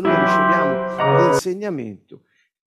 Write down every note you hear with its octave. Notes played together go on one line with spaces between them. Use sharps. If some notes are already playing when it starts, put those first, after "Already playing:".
E3 F#3 E4 G4
C6
C5
C#3 D#5 F#5 A#5 D6
B4